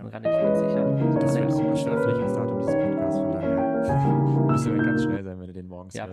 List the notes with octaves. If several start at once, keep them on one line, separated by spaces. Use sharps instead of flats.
E3 D#5
C#5
G#3 C#4 B4
E3 D#5
G#3 C#4
C#3
E3 A#3 D#4
C#3 C#5
E3 A#3 D#4
D#3
A#3 C#4
D#3
A#4
A#3 C#4 B4
A#2
G3 C#4
A#2
G3 C#4
D#3 C#5
G3 C#4
D#3 E5
G3 C#4
E3
A#3 C#4
E3 G5
A#3 C#4
C#3 G#5
E3 G3 A#3 D#4
C#3
E3 G3 A#3 D#4
A#2 E6
A#3 D#4
A#2 G6
A#3 D#4